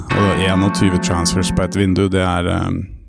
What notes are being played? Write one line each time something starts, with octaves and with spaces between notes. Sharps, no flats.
F3 F#3 A3 C4 F#4